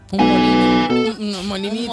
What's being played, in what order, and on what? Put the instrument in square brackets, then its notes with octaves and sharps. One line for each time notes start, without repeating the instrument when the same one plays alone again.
[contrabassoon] B1 [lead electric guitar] B4 G#5
[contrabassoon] B2 [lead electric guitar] A4